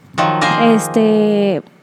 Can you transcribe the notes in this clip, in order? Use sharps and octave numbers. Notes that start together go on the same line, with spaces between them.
D#3 F3 F#3
A#3 G#4 A#4 C5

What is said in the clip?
este,